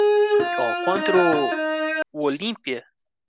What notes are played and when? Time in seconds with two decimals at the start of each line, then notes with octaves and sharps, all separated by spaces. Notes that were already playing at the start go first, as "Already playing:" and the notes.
Already playing: G#4
0.40 F4
0.96 D#4
1.14 F4
1.33 F4
1.52 D#4